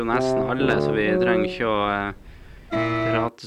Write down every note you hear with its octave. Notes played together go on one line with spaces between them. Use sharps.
C3
D2
F#3
A#2 E4 E5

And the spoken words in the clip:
jo nesten alle, så vi trenger ikke å prate